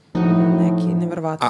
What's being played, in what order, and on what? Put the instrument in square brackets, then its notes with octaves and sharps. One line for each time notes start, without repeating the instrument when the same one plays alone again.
[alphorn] A2 [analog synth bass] F3 [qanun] D#4 F#4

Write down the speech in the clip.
neki nevrvatan.